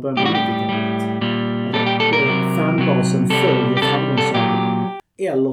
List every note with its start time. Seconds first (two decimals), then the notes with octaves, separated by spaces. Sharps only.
0.17 A2 G3 G4
0.25 F#4
0.35 G4
0.69 A2 G3
1.21 A#2 G3
1.73 A#2 G3 A4
1.86 G4
2.00 A4
2.13 A#4
2.26 C3 F#3
2.78 C3 F#3
3.30 C3 G3 A4
3.77 G4
3.82 C3 G3 A4
4.18 A4
4.34 A#2 F#3 G4